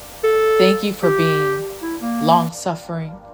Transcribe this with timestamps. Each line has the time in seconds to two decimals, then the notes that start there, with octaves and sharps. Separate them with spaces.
0.24 A4
1.03 G4
1.82 E4
2.02 A#3